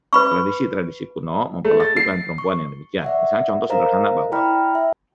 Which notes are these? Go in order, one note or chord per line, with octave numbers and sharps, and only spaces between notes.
B4 B5 C#6
A3
A6
C7
C#6
D5 E5 F#5
A#4 C5 D#5 F5 A#5
E4 D5 G5 A#5 B5 F6
E5